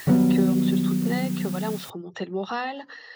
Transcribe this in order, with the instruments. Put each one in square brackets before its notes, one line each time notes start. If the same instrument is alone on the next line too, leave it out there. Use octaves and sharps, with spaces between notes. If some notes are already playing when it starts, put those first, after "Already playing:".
[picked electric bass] D#3 F#3 G3 B3